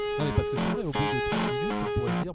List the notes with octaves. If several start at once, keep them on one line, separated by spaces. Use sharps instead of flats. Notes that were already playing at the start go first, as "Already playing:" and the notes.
Already playing: G#4
G#2
F3 A3
G#2 G#4
F3 A3
G#2
F3